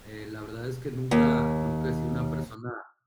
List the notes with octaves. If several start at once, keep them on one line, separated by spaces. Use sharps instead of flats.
D#2